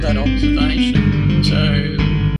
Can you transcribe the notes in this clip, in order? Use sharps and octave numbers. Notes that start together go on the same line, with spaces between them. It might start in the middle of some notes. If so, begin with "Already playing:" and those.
Already playing: G#1 G2
G#3
C4
D4
C4
B3
G#1 G2 D3 G#3
G3
F3
D#3
G#1 G2 D3